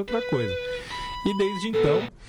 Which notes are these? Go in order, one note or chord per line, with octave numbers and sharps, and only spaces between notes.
B4
B5
A#2 B3 A4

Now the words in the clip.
é outra coisa. E desde então,